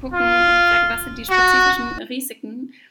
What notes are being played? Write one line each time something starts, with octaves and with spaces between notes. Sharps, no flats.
F4
F#4